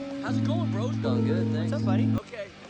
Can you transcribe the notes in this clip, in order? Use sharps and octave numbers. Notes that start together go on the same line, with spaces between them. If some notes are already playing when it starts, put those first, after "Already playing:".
Already playing: C#4 C#5
A2 A3 C4 D#4
A2 A3 C4 D#4 A#4
A4
A#4
A2 A3 C4 D#4